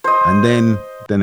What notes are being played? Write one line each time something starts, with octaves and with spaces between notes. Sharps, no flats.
C5 D#5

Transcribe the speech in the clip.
and then then